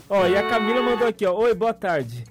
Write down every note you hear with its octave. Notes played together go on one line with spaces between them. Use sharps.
A3 F#4
G#4 A5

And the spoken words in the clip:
Ó, e a Camila mandou aqui, ó, oi, boa tarde.